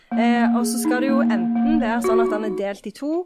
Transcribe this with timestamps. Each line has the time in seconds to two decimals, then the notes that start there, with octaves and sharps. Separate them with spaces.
0.12 A#3
0.36 A#3
0.60 G#4
0.85 D#4
1.09 A#3
1.32 A#3
1.56 A#3
1.80 C#5
2.04 F#4
2.29 D#4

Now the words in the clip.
Eh, og så skal det jo enten være sånn at den er delt i to.